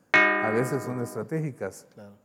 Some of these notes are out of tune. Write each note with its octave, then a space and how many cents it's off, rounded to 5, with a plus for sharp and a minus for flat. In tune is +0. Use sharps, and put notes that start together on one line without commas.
G3 +35 D#4 +0 F#4 -30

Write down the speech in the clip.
a veces son estratégicas.